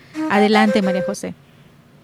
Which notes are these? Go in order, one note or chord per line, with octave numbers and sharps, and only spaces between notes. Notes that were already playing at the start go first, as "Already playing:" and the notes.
D#4
G5
G5
C5
C5